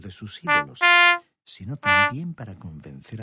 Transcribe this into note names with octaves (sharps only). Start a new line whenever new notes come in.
D4
F4
D4